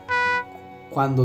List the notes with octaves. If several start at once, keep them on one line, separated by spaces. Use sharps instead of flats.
B4